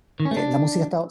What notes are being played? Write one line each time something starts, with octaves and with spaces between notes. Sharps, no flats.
D#3
C#4
A3
D4